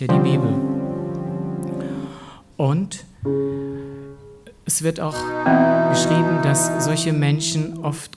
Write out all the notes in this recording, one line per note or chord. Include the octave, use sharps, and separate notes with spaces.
D3 F3 G3 C4 C#4
C#3
B2 D#4
E3 B3 C4